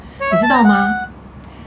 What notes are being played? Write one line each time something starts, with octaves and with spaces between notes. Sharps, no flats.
C#5
E5
A5
A#5
F#5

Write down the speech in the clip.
你知道吗？